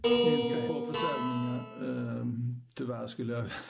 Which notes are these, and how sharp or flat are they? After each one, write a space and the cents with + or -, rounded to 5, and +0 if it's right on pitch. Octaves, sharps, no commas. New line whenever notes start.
B3 -40 A#4 +0
A3 -15 B5 +20